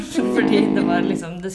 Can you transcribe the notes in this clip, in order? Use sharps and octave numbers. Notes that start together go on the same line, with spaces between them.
B2
G#1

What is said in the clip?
Fordi det var liksom Det